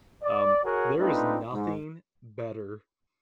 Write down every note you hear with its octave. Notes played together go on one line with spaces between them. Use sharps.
D5
F#4 G#4 A#4 C#5 F#5
A3 C4 D4 D#4 F4 B4
G#2